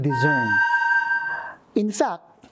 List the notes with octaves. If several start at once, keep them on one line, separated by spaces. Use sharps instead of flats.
A#5 G6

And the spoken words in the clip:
discern. In fact,